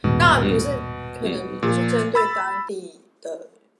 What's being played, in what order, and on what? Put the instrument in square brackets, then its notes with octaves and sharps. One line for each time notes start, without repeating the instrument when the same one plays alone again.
[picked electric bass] D#1 G#2 [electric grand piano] B2
[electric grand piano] A#2 F3
B5 E6 A6